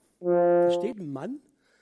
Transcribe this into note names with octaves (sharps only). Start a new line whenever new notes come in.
F3